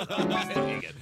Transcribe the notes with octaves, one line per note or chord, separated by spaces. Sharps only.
E3 F#3 G#3 C#4 D4 F4
F#5 C#6 G#6 D7
D3 A3 C4 G4 C#5